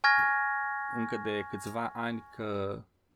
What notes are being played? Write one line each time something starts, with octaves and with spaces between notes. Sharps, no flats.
G#5 C#6 F6 G#6 A#6